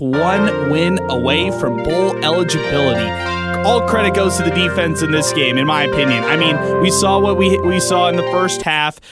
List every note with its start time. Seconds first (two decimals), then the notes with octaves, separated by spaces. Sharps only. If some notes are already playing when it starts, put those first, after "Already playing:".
0.13 F2 D3 F3 A#4 D5
0.36 C5
0.44 A#4
1.38 A#2 G3
1.78 F5
1.89 D5
2.01 C5
2.16 A#4
2.33 C5
2.48 A#4 D5
2.57 A#5
2.63 F2 F3 D5 G5
2.94 F5 A#5
3.20 G5
3.26 C5 F5
3.88 F2 C3 G3
4.27 A#4
4.40 C5
4.51 A#4 D5
4.67 C5
4.82 C5
4.98 A#4
5.13 A#2 G3 C5
5.27 D5
5.40 C5
5.77 C5
5.92 A#4 D5
6.07 C5 F5
6.22 A#4 D5
6.38 F2 C3 G3 C5
7.63 A#2 G3 C5
7.90 F5
8.01 G5
8.13 A#5
8.27 G5 C6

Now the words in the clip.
one win away from bowl eligibility all credit goes to the defense in this game, in my opinion. I mean, we saw what we we saw in the first half.